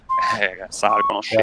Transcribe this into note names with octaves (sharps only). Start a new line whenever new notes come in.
C6
C#6